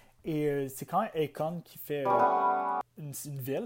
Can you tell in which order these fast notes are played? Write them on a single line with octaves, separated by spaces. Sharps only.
G3 C#4 A3 B3